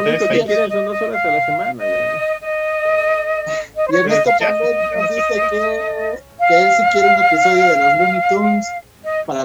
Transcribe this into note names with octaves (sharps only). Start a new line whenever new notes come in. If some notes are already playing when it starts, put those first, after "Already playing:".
Already playing: D#5
D#5
D#5
D#5
F5
D#5
D#5
D#5
C5
C#5
D#5
F5
D#5
F5
D#5